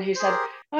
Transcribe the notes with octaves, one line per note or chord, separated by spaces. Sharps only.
G4 G#4 A#4 C5